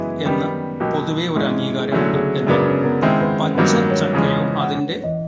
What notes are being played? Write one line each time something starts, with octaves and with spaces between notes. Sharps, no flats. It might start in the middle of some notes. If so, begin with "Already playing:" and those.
Already playing: E3 G#3 B3 E4
D#3 G3 B3
B2 F#3 A#3 D#4 G4
G#2 E3 G#3 C#4
D3 F#3 A3 C#4 E4
F#2 C#3 F#3 B3 D4
D#3 G#3 C4 E4
G2 D#3 F#3 A#3
E2 C#3 F3 G#3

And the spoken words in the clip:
എന്ന് പൊതുവെ ഒരു അംഗീകാരമുണ്ട്. എന്നാൽ പച്ച ചക്കയോ അതിന്റെ